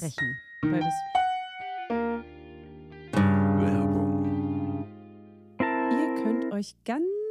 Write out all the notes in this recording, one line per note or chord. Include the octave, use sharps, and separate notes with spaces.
A#6
D#3
G5
F#5
A#3
G2 C#3
C4 E4 A#4 A5